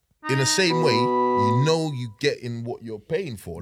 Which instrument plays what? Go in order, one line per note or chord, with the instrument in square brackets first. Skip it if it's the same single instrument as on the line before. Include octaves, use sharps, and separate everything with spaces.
[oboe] D#4
[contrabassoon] B2 [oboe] B5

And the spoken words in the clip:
in the same way, you know you get in what you're paying for.